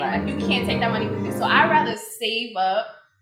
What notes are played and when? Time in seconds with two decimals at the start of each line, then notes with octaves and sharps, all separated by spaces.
0.13 F2 D#3 G#3 D4
0.40 A#2 G3 A#3
0.69 C3 G3 A#3 D#4
0.98 G#2 G3 D4
1.26 A#2 G#3 C4 F4
1.53 D3 G3 A#3 F4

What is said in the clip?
Right. Like you can't take that money with you. So I rather save up